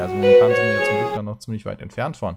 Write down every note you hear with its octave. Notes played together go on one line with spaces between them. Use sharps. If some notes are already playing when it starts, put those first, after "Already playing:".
Already playing: F#4
B4
C#5
G#4